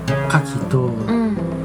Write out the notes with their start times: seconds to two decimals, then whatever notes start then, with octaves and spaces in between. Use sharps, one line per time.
0.08 C#3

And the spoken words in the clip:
牡蠣とうん。